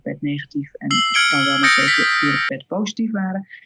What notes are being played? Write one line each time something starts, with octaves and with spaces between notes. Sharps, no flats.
E6 C7 F#7 G7
F6 G#6 C#7 D7 F#7 G7
D#6 G6 A6 A#6 C#7 D7
B6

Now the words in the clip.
PET negatief en dan wel na twee kuren PET positief waren.